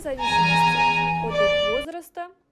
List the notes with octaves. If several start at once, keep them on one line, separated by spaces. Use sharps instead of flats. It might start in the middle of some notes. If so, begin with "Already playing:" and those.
E2 G#5 A#5
D5